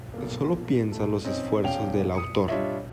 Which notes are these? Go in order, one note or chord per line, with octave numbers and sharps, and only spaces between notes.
B1 A#3
A3
C4 C#4 D#4
E1 C#4 F5 G5 F7
D#6 C#7
G3 D4 F4 C#5 D#5 E5